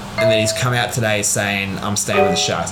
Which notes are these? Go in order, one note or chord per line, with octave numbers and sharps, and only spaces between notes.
E5
G4 G#4 D5 F#5